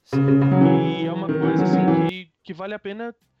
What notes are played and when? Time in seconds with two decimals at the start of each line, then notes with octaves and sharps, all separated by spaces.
0.13 C#3
0.28 C#3
0.41 C#3
0.51 F#3
0.61 E3
1.29 D#3
1.43 E3
1.58 F#3
1.73 F#3
1.88 E3